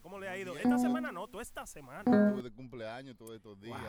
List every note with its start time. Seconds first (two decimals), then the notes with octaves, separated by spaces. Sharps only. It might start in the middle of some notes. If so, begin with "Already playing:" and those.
0.65 B3
2.07 B3
2.13 G#3